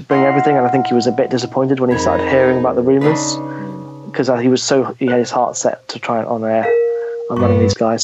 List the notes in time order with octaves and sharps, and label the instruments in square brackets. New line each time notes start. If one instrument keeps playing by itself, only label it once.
[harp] E4 D#5 F5 F#5 C6
[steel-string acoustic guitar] F2 C4 [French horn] D#4 [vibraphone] G#4 A#4 [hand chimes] B5 G#6
[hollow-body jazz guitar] C#3 D4 D#4 B4
[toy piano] C5
A#4 F5
[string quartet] G2 B3 [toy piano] C#6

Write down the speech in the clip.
bring everything. And I think he was a bit disappointed when he started hearing about the rumors Mm. because he was so he had his heart set to try and on air on running these guys.